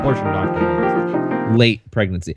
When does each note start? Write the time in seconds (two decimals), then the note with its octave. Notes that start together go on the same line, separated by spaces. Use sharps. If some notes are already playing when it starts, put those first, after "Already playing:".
Already playing: A#2 D#3
0.08 G3 G4
0.25 D#3 A#4
0.43 F3 G4
0.56 A#4
0.61 F3
0.69 A#4
0.78 A#3 G4
0.95 F3 F4
1.13 C3 D#4
1.31 A#3 C4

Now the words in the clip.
abortion doctor used. Late pregnancy.